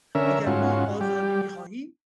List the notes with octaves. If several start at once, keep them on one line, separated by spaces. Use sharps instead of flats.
D3 C#4 A#4 E5
G#2 C#4 F4 F#4
G3 G4